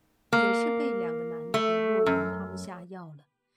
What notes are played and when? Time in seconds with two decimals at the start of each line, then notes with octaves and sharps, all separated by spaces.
0.33 A#3
1.54 A3
2.06 F#2